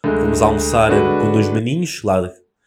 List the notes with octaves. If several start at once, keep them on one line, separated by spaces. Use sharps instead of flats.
D2 D3 G#3
D3 G#3 D4 F#4 B4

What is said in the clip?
Fomos almoçar com dois maninhos, lá